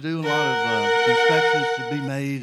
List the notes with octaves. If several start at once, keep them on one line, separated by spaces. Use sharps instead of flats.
A#4 F#5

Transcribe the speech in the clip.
do and a lot of uh, inspections to be made